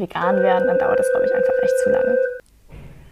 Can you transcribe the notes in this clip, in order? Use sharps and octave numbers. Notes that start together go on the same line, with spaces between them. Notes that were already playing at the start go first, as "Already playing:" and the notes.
B4 C5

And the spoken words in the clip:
vegan werden, dann dauert das, glaube ich, einfach echt zu lange.